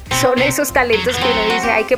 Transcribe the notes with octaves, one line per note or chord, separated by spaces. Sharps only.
B2 C4
C3
F#3
E3 B3
F#3 C4
F#4
G4